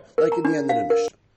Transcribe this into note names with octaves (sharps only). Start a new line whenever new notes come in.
A#4
A#5
D4
F5
A#4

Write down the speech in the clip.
like in the end of the Mishnah.